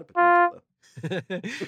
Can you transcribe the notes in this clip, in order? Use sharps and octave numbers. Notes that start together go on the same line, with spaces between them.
F4